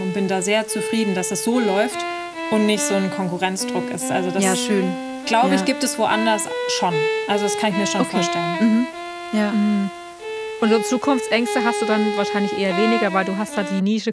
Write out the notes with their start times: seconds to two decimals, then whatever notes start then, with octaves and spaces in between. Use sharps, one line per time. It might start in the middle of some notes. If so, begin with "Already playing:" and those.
Already playing: A4
0.69 A4
1.53 G#4
1.93 F4
2.35 E4
2.76 D4
3.59 B3
4.00 C4
4.42 B3
4.82 C4
5.24 D4
6.07 E4
6.49 B4
6.90 A4
7.31 G#4
7.72 E4
8.14 F4
8.54 E4
8.96 F4
10.20 A4
10.62 G#4
11.03 A4
11.44 G#4
12.68 F4
13.09 E4
13.51 D4